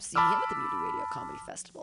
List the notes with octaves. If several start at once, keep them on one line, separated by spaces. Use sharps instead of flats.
A5 B5 D6 E6 F6